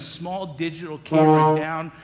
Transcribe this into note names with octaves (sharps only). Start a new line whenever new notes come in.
D#3